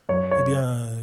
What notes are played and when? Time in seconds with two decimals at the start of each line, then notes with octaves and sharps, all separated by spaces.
0.09 F#2 C#5
0.31 C#5